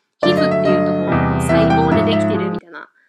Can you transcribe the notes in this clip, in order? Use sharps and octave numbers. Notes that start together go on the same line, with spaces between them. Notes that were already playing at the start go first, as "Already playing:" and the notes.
G2 D3 F#3 A3 D5
D#5
E5
G2 D3 F#3 A3 D#5
E2 C3 E3 G3
E2 C3 E3 G3 E5
G5
G#2 F3 G#3 E5
E5
F3 G#3